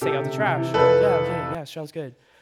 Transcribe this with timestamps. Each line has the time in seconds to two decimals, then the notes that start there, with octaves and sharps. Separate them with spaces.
0.01 C3 G4 A4
0.20 C3
0.38 C3
0.56 E3
0.74 F2 A4 B4